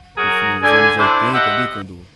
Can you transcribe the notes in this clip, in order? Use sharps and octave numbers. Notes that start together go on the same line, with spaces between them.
F#3 F#4 G#4 A#4
D3 G#5
D4 E4 C5
G4 D#5 E5 F#5